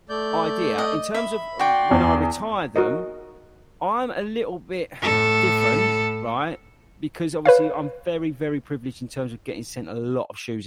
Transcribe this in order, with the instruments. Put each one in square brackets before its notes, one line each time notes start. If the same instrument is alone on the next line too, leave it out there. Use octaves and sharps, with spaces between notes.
[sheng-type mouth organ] A3 D5 G6
[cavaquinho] D#5
[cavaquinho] E5 [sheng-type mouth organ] B5
[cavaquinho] F#4 G5 [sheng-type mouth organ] D5 C6
[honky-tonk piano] E2
[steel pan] F#4 A#4 D#5
[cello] A2 A4
[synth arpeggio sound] B4 C#5 F5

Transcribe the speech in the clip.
idea. In terms of when I retire them, I'm a little bit different, right? Because obviously I'm very, very privileged in terms of getting sent a lot of shoes